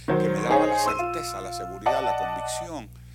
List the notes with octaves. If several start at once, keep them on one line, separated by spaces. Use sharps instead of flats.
D#3 F#3 C5
D#4 G#4 C5 C#5
C6 E6 D#7
F4
D5 D#5 F#5 A5